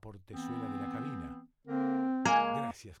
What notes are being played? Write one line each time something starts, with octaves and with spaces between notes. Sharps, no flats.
E3 B3 C4
D3 A#3 C4 A#4
C#2 C#3 G#3 A#3 G#5